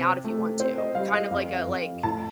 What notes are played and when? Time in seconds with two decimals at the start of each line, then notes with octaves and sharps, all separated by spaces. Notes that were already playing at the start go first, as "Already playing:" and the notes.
Already playing: C3 C4
0.24 A3
0.60 C4 C5
0.78 D#5
0.95 G3 F5
1.13 D#5
1.31 F2 F5
1.67 F2
2.03 A2 A5